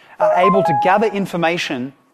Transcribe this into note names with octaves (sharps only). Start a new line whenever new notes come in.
D#5
F5
C6
E5
G#5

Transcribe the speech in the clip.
are able to gather information